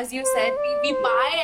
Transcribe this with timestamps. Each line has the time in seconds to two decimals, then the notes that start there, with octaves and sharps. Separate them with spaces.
0.23 C5
0.57 D5
0.90 C5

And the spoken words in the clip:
As you said we we buy